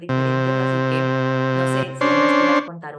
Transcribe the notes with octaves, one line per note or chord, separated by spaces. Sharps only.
C3
C#4 D4 C5